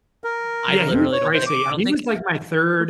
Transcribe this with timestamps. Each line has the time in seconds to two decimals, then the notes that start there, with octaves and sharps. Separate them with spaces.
0.24 A#4
0.92 F2
1.12 C#5
1.34 C5
1.47 D6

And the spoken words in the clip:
I yeah, literally don't pricey. think I don't he think, was like my I third.